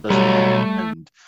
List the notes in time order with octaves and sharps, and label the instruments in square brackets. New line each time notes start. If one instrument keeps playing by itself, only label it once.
[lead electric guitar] B1 [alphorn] F#3 [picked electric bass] G3 [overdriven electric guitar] A3